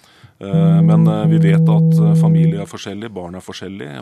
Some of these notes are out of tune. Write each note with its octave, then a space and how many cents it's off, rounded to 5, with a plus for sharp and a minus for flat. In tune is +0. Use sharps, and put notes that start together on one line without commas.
E3 -10
E3 -30